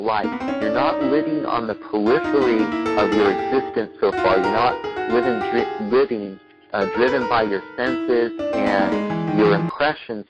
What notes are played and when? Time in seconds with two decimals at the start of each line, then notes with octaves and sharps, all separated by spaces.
0.24 A#3
0.32 B3
0.40 C4
0.48 C#4
0.62 D4
0.74 D#4
0.88 D#4
1.01 E4
2.06 F4
2.24 D#4
2.41 B3
2.59 A#3
2.72 E4
2.86 A4
2.98 A4
3.12 G#4
3.25 G4
3.39 G4
4.12 F#4
4.17 F4
4.30 G4
4.44 A#4
4.57 B4
4.70 A#4
4.84 G#4
4.96 F#4
5.10 F4
5.23 F#4
5.41 G4
5.58 G#4
6.81 A4
6.94 A#4
7.08 B4
7.21 A#4
7.86 E4
8.39 D4
8.53 C4
8.66 B3
8.79 A#3
8.92 G#3
9.10 E3
9.27 D#3
9.38 F3
9.45 E3